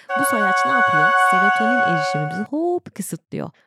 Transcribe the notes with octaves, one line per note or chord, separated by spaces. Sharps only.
C#5 F#5